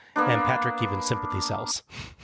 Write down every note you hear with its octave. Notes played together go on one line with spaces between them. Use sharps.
A#3 B3 D4